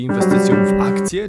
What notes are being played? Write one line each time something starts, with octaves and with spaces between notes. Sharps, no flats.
G3
F#3
G3
G3